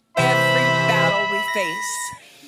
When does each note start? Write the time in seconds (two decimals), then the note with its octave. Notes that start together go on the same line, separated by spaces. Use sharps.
0.17 C3 E3 C5 E5 B5
1.48 A#6